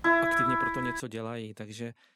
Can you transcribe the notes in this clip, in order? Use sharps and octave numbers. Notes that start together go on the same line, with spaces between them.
E4